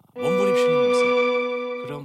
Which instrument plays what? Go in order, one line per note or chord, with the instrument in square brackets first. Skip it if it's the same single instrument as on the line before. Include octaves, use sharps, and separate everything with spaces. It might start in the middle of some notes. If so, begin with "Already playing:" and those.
[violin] B3 D6